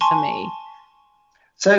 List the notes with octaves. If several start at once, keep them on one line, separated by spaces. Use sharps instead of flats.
G#5 A5 C6 C#6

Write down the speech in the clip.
for me. So